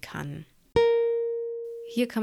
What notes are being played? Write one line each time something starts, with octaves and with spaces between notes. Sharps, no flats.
A#4